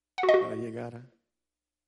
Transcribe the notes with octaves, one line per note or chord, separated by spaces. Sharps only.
F#5
F#4
D#5
F#4